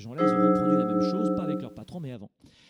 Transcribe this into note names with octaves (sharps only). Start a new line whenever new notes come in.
F#3 D4 D#4 G#4 C5 E6